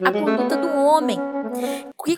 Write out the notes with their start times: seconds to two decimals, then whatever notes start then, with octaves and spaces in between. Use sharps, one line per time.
0.01 F#3
0.13 G#3
0.26 A3
0.38 B3
0.50 C#4
1.00 B3
1.16 C#4
1.33 C#4
1.43 A3
1.49 B3
1.61 B3
1.66 C#4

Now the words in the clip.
a conduta do homem, que